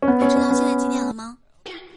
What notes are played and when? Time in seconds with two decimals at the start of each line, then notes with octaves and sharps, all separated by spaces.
0.02 C#4
0.08 B3
0.22 C#4
0.36 C#4
0.50 B3